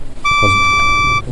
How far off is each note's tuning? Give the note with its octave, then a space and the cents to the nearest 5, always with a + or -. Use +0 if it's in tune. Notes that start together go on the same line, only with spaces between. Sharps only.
D6 -15